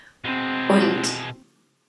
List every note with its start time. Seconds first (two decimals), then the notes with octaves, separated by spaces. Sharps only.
0.24 B2 G#3 C4